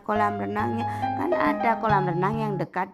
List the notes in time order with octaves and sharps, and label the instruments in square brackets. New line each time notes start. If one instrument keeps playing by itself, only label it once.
[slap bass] G#2 [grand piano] F5
[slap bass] G#2 [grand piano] G#5
[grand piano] G#5
[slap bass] C4 [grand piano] G5
[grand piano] D#5
[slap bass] G#3
[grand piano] G5
[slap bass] D3 [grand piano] G#5
[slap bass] D3